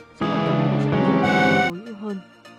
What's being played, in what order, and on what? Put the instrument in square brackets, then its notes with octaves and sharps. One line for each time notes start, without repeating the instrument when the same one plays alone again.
[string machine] C#3 D4 [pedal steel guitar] E3 G#4 [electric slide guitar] G#3 C#4 E5
[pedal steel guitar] E3 G#3 C#4 [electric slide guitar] F#3 [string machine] C4 G4
[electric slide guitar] G2 D3 C5 [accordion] F#5